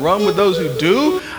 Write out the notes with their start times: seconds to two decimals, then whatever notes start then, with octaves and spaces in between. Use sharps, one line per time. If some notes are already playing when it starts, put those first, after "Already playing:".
0.18 G#4
0.52 B4
0.60 A#4
0.75 A4
0.89 G4
1.04 F#4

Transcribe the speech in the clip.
run with those who do.